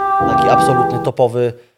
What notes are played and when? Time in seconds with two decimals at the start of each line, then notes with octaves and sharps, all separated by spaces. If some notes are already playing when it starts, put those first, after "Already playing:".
Already playing: G4
0.20 C#2 C#3 E3 A#3 E4
0.58 E3 G#3